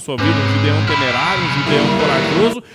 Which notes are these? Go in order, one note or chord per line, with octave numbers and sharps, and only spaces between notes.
G#2 C4 C#4 B4
E4 G4 B5 F6
B1 C#3
G3 A#3 E4
D#3 F#3 A4 B4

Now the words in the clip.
sua vida: um Gideão temerário, um Gideão corajoso